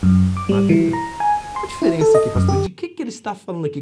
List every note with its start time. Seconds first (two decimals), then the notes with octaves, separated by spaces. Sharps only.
0.03 F#2
0.37 D6
0.49 G3
0.69 E3
0.93 A#5
1.20 G#5
1.56 C6
1.82 E4
2.01 A4
2.15 D#5
2.35 F#2
2.49 G4